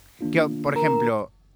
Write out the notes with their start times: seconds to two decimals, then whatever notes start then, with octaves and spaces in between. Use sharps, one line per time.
0.21 D#3 A#3 D4 F4
0.76 A#4 A#5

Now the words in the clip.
por ejemplo,